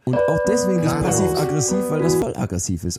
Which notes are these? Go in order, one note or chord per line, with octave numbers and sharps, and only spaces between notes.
B4 D5
B3
E3
F#4
G4
B3
E3 F#4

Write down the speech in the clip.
Und auch deswegen nicht passiv-aggressiv, weil das voll aggressiv ist.